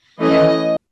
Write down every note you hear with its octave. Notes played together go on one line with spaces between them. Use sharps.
E3 A3 C#4 D#5